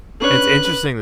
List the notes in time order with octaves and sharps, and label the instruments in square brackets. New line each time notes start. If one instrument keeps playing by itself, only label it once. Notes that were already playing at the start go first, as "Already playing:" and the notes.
[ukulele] C#4 D4 C#5 [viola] B4 [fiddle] F#6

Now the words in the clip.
It's interesting.